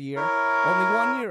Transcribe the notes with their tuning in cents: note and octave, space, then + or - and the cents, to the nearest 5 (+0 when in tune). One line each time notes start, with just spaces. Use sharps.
E4 +0 A#4 +0 C#5 +0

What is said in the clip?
year. Only one year